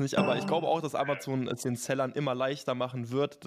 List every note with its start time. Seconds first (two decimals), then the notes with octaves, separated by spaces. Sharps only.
0.17 D3 G3 E7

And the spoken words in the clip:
nicht. Aber ich glaube auch, dass Amazon es den Sellern immer leichter machen wird.